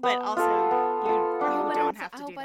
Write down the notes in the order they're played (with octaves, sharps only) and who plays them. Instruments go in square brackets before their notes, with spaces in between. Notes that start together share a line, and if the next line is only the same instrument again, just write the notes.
[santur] B3
F4 A4
B3
F4 A4
D4
A4